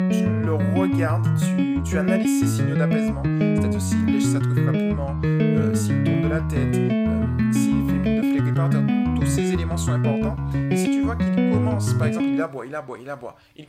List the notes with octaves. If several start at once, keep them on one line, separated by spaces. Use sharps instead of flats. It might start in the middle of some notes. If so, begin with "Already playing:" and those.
Already playing: F#3
A3
G#2
G#2
F#3
C#4
A2
A2
D#3
F#3
C#4
E2
F#3
A3
C#4
A2
C#3
E3
A3
C#2
D#3
G#3
F#2
F#2
A3
C#4
B2
B2
D#3
G#3
D#2
D#2
D#3
A3
G#2
G#2
C#3
E3
D#2
D#2
B2
F#3
A3
E2
B2
A3
C#4
C#2
F#3
A3
C#4
B2
C#3
G#3
B3
D#2
C#3
F#3
E2
E2
B2
A3
C#2
C#2
C#3
F#3
C#4
E2
F#3
B3
G#2
G#2
B2
A3
C#4